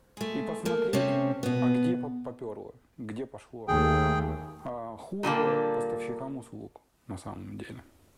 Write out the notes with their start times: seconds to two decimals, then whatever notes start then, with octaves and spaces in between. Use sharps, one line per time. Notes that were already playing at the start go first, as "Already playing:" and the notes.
0.17 G#3 A3
0.65 A3 A#3
0.93 C3 A3 C4 C#4
1.43 B2 B3
3.68 D#2 A3 G#4 G5
5.23 A#2 D3 G3 A#3